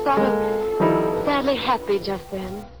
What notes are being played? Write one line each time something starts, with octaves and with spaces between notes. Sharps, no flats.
G#3 A#3
D#3 F3 G3 D#4 E4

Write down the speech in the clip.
sort of sadly happy just then.